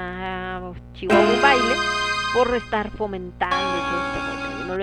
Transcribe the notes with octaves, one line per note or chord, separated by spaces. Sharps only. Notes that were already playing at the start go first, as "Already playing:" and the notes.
G#3 F4 E5 G5 C6 D#6 G6
E2 G2 C#4 C#5 G5 G#5 C#6